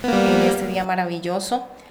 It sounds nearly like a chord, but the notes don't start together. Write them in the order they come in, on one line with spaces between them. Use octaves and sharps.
B3 A#3 G3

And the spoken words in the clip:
en este día maravilloso.